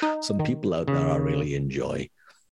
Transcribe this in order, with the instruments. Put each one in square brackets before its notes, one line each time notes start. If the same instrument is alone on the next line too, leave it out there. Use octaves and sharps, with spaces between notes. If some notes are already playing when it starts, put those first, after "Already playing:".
[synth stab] D#4
D#3
[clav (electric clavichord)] C#3